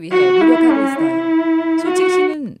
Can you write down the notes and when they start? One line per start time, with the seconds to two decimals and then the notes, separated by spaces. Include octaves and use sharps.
0.12 F#4
0.41 E4
0.71 C#4
1.00 E4
1.87 F#4